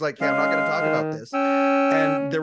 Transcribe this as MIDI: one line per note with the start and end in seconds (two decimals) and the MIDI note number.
0.21 1.00 56
0.21 0.70 61
0.21 1.00 77
0.81 1.14 51
1.34 2.37 61
1.34 2.17 79
1.34 2.17 88